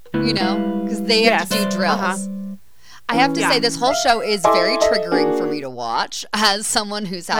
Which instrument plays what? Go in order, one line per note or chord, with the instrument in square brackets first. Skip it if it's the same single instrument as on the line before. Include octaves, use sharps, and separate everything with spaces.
[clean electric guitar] D2 A3 B3 E4 B4
G3 G#3 E4 B4 E5 F5
G3 B4 C5 D5 E5 C6
[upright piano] E3 C#4
E5 F5
E4 A4 D#5 G#5 C6 D6
A4 D#5 E5
A#3 D4 F#4 G#4